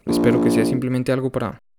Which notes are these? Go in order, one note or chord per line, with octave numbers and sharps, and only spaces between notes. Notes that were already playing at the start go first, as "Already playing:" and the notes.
A#1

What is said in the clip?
Espero que sea simplemente algo para